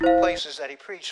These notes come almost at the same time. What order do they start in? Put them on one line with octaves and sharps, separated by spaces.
E4 C5 F5